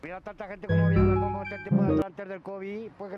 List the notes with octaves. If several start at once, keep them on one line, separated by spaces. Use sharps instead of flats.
G2 E3 B4 G#6
A#1 G2 G3 F#4 E6 D7
G#5
G6 D7
C#3 F3 G3 G#3
F2 D#4 F4 A#4 C#5 D#6